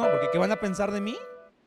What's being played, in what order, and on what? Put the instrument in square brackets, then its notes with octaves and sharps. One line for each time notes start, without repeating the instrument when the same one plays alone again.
[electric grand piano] B4 D5 E5